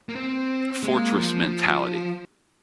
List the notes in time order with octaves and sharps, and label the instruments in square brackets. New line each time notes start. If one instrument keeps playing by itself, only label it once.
[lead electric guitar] A#3
C4
[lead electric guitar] G#3 [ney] A#3
[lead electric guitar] F3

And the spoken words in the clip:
fortress mentality.